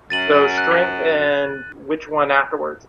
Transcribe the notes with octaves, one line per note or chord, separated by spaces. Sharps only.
F#2 A6 D#7 F#7
F#6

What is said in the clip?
So strength and which one afterwards?